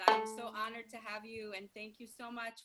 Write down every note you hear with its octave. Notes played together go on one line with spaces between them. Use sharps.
A3